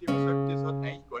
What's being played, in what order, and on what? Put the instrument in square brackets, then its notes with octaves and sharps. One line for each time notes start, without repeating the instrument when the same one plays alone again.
[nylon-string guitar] C#3 C#4